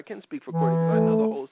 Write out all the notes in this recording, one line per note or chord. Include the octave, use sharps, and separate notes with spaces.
E3
A3